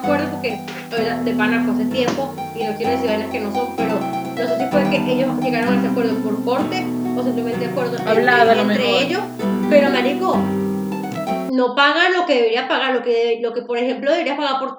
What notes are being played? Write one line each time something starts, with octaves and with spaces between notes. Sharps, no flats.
G2 E3 B3 F#5
G5
E2 B2 A3
A5
F#2 D#3 A3
G5
G5
F#2 F#3 C4 E4 G5
A5
G5
G5
C3 F#3 A3 C4 E4 G5
A5
G5
G5
G5
E5
E5
F#5
E2 D#3 G3 B3 D#4 G5
G5
A5
G5
B2 G3 C4 D#4
A4
E2 B2 A3 D#4
F#4
C3 D#3 F#3
F#4
G4
B2 A3 D#4 G4
B2 G3 B3 E4 A4
G4
F#4
G2 D#3 G3 C4 G4
A5
F#5
E5
F#3 A3 C4 G5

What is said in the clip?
acuerdo porque de pana fue hace tiempo y no quiero decir vainas que no son, pero no sé si fue que ellos llegaron a ese acuerdo por corte o simplemente acuerdo Hablado, entre, entre ellos, Ujú. pero marico, no pagan lo que debería pagar, lo que, lo que por ejemplo deberías pagar por